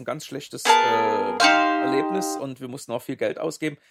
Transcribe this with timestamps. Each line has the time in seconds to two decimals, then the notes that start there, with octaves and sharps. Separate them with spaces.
0.65 B3 G#4 A#4 A5
1.40 D#4 G4 C5 F5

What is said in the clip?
ein ganz schlechtes äh, Erlebnis und wir mussten auch viel Geld ausgeben.